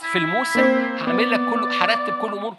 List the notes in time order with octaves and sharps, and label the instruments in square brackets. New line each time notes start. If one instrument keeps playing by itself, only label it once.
[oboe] E4
[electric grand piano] A#3 C4 C5
[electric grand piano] B3 [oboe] D5